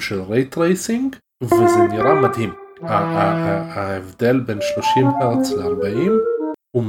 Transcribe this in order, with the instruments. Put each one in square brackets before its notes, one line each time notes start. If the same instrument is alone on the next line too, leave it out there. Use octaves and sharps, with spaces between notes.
[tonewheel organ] F4
G4
[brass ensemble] E3
[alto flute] D5
A5
C#4
F5
C4
G#4
G#4
B4
F4
A4
A#4
D#4